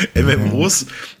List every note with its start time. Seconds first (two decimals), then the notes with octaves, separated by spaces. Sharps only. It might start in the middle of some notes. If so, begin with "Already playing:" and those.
0.16 E2
0.26 A2
0.36 G#2